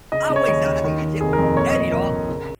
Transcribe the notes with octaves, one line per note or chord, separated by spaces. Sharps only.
C#3 D#5
D#5
C#3
C#5
D#2 D#5
D#2
D#3
D#3
F1 G#4
A#4
F2
A#2 C#5
D#5
A#2
C#5
A#1 A#4
A#1
C#3